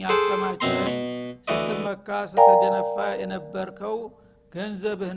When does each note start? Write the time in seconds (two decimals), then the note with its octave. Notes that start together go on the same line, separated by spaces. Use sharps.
0.09 G#4 A4 C5 F#5 G5 A5
0.60 F#2 B2 C4 A#5 C6
0.86 B2
1.48 D2 E3 F#4 D5 D#5
2.37 A#4 D5 F5 G5 G#5 A#5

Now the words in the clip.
ያከማቸኸኝ ስትመካ ስትደነፋ የነበርከው ገንዘብህ